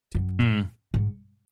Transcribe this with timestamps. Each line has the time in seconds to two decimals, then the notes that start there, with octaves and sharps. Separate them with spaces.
0.15 F#2
0.94 G#2